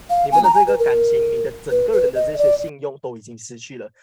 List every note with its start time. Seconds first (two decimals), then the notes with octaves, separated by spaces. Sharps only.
0.10 F5
0.32 G#5
0.44 A#5
0.55 G#5
0.67 B4
0.79 A#4
1.70 B4
1.92 B4
2.15 D#5
2.34 D#5
2.38 D5